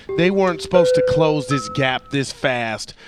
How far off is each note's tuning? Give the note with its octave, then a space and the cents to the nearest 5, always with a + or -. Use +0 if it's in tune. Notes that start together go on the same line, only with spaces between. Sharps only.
G4 -15
B4 +40
E6 -30